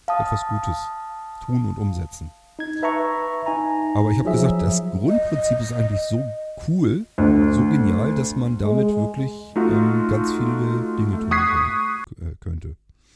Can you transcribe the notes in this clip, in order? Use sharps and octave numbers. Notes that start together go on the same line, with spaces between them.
F5 A5 D#6
D#4 G#6
B4 E5 A5 A#5 C#6
D#4 G#5 A#5
F3 F#3 G#4 E5
D#5
D2
G#3
A3 D#4 F4 F#4
A3
C#6 D#6 F#6 G#6 B6 C7